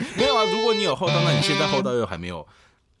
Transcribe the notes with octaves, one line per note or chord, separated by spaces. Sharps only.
A4
D2 D5
G3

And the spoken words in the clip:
没有啊，如果你有厚道，那你现在厚道又还没有，